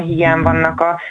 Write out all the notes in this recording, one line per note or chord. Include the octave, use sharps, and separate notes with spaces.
C#3
C#3 C#4
F#2 B3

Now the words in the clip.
hiány vannak a